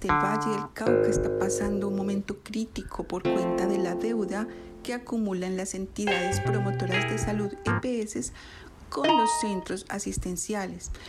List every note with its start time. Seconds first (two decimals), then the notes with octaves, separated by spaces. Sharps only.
0.09 D3
0.87 G#1
3.25 F3 A3 C4
6.07 G4 C5 C#5
6.32 G2
6.45 B2
6.92 E4 G#4 A#4
7.67 G#2 F3 A#3
9.04 D#5 A#5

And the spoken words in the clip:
del Valle del Cauca está pasando un momento crítico por cuenta de la deuda que acumulan las entidades promotoras de salud EPS con los centros asistenciales,